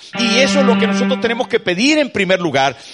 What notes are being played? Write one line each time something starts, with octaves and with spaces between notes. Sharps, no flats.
G3
G3
G3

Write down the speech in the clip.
Y eso es lo que nosotros tenemos que pedir en primer lugar,